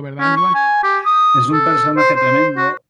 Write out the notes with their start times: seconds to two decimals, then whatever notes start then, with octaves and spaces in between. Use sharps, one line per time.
0.20 C#4
0.36 C#6
0.55 G#5
0.83 G4
1.06 D#6
1.53 A4
1.97 C5
2.16 C5
2.57 F#4